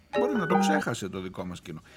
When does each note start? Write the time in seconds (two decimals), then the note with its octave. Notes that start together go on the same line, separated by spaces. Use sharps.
0.13 G#4 D5 G#5
0.35 F#6
0.50 G3 A#4 G5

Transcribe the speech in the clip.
Μπορεί να το ξέχασε το δικό μας κοινό.